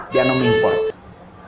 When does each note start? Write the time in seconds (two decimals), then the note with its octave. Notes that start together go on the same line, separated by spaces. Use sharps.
0.12 C#5
0.42 A4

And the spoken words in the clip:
Ya no me importa.